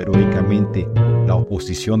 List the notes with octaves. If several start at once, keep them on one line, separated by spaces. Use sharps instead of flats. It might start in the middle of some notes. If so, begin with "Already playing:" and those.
A2 G3
A#2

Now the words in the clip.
heroicamente la oposición